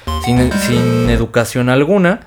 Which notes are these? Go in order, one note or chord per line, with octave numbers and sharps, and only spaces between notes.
D#2 C6
F#5
D2
G3 G#3 G6
F3 A4
G#1